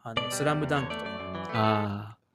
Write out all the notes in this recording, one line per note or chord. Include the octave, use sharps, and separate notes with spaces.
B2 D5
G3
E2
E2
D3 C#5
A3 D5
F#2 D5
F#2
E3
A3
B4
A4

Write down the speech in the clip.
あのスラムダンクとかあ